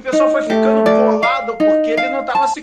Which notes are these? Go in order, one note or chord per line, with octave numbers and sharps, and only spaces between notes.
D#4
A3 G4
D5
F5
D#4
F5
A5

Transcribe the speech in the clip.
pessoal foi ficando bolado porque ele não tava se